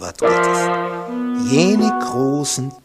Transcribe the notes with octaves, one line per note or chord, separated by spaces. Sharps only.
F3 A#4 D5 E5
B3
F#4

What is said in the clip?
Wort Gottes, jene großen